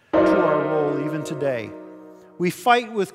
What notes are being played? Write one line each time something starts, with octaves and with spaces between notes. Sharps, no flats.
F#3 D#4 A#4 C5 D5 E5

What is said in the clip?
to our role even today. We fight with